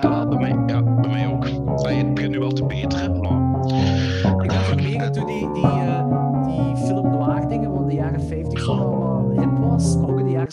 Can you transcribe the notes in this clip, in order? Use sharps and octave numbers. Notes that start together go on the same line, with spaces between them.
A#2 D4
C2
B3
C4
A#2 C#4
A#2
C4
B2 C#4
C#2
B2
C#2
C3 D4
C3
C3
C#2
F2 C#4
F2
C3 C4
C3
F#2
F#2
F#2
F#2
C#3
C#3
D2
D2
C#3 B3
C#3 B3
C#3 B3
C#2 C4
B2 C#4
B2 C#4
B2 C#4
C#2 D4
C#3
C#3
D#2
D#2
A#2
C2
C2
A#2
C3 C#4
E2
C3
C3